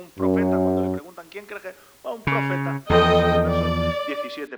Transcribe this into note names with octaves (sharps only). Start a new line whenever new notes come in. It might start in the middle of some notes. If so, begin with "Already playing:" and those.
F#2
C#3
E2 F3 A4 D#5 G5
D5